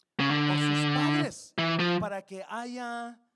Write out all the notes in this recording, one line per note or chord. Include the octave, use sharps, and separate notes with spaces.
C#3
D3
E3
F3